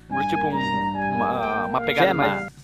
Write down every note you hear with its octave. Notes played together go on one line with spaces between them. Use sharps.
G2 G#5
A#3
G2 A#5
G2
G3 G#5
A#3
A#3 G5
A#3
A#3 F5
C#3
G3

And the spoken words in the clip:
Tipo um, uma, uma pegada Jama. mais.